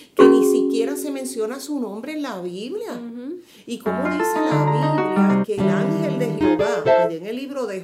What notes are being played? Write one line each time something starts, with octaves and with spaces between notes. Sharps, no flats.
C#4 F#4 G#4
F#2
F4
A4
D#4
D3
A#5
D#4
F#4
G3
C3
D#3 E3 G3 A3 C4 D4
D#4 F4 G#4
G#4 A4 D5
E4 A4 C5 E5 A5